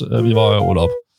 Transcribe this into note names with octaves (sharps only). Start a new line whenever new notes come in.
F4
A#4
F5
B4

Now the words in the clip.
Äh, wie war euer Urlaub?